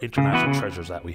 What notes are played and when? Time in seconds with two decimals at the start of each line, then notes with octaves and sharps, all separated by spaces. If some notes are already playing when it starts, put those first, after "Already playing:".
0.18 C#3
0.32 E3 B3 F#4 B4
0.46 C#3